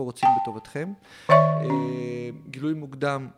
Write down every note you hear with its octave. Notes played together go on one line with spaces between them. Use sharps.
G5 A5
D#3 C#5 D5 E5 C#6
C#4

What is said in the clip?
רוצים בטובתכם. אה, גילוי מוקדם